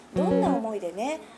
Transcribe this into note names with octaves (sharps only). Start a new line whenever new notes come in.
F#3
C#4
C#4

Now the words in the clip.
どんな思いでね